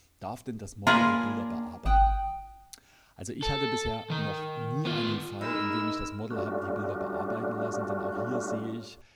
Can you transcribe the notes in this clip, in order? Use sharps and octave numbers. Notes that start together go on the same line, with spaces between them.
A#3 C#4 D4 F4 G#4 A#4 B4
G#1 G5 D#6 F#6
A4
D#3 A#5
B3 F4
G#3 D#4 E4 A#4 E6
G3 A3 C#4 D4 F4 F#4